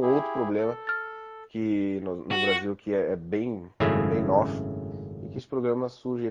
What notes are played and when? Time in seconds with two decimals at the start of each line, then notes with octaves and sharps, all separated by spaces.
0.01 E4 G4 G#4
0.58 A4
0.87 F6 A6
2.31 F#4
3.80 G#1 F#2 C#3 A3 E4 G#4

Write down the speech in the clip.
outro problema que no, no Brasil que é, é bem problema bem nosso e que esse programa surge